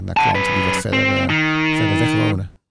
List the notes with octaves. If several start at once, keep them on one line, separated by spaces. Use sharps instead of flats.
F#5 A5
F#2 B4
C4
D#3